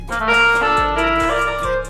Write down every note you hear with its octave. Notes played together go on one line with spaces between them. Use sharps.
A#3
A3
A#3 A#4
D4 A4
E4 A#4
A#4 D5
D5
C5